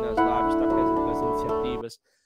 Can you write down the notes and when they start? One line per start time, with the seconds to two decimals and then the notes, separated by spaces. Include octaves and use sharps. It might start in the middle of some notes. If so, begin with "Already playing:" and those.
Already playing: A3
0.17 E4 F#5
0.44 D4
0.70 F#3
0.96 D4
1.22 A3
1.49 A3